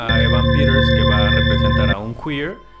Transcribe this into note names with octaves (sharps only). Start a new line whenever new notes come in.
D2 A#2 C5 A6